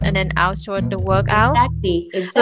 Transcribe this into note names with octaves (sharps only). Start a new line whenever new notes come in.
B1 D#3 E3 F#3
B2 D#3 F#3 A#3
F#2
D#1 A2 C#3 A3
D2 A2 D#3